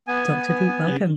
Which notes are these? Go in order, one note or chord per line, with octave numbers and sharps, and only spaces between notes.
B3 G#5
B3
B3
B3